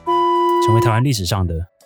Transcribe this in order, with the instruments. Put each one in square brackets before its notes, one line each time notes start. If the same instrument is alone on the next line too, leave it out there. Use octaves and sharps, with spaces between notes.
[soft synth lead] F4 [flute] B5